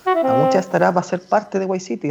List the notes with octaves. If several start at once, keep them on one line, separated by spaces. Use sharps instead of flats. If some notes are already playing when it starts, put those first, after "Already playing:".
F#4
E4
C4